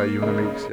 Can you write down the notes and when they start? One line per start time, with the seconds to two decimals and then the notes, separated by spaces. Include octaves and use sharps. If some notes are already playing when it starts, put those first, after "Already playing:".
Already playing: A#3
0.22 C#3 G#3 D#4 A#4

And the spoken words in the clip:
ahí un amigo que se